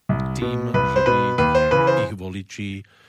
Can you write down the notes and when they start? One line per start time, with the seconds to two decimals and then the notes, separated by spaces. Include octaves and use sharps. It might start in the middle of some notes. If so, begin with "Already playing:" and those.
0.09 C2
0.42 B2
0.74 C2 B4
0.96 C5
1.06 B2 B4
1.38 D#2 B4
1.55 C5
1.71 C#3 E3 B4
1.87 C5